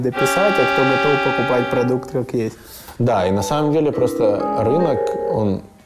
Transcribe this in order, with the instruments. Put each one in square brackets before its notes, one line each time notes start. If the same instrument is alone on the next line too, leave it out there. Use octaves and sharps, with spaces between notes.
[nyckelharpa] C#4 G4
[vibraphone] B4 A5
C4 D4 E4 A#4 B4
G#3 C#4 G#4 D5 G#5 D#6
G4 G#4 A#4 C5 C#5 G#5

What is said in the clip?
дописать, а кто готов покупать продукт как есть. Да, и на самом деле просто рынок, он